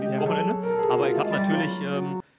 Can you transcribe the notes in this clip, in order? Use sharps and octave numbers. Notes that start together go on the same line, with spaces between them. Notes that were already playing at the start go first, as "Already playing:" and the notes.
Already playing: G#3 G4
G#4
F#3 A4
A#4
A4
G#4
F#4
F4
A3 F4
G#3
G3
F#3 F4
F#4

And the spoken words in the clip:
diesem Ja. Wochenende, aber ich habe natürlich ähm,